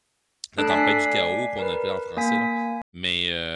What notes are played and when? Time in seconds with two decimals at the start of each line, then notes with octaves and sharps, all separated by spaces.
0.58 A3 D4 A4 A5 F#6
0.70 D5 G#5 B6 C7
1.59 A#4 B4
2.17 A#3 G#5 B6